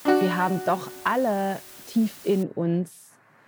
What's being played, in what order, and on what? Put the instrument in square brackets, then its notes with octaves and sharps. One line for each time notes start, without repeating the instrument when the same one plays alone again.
[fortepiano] D4 F#4